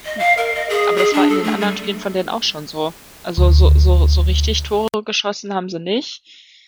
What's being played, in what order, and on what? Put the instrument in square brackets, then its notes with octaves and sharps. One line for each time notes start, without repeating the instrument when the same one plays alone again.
[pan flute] D#5
F5
A#4
D#5
G#4
G#4
D4
A4
A3
G3
[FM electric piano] D2